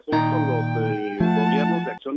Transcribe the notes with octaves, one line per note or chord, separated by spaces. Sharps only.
A#2 D#3 D#4 G5 A#5
F3 A3 F#5 A5